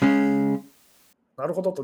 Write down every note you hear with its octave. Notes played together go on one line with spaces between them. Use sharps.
C#3 G#3 C#4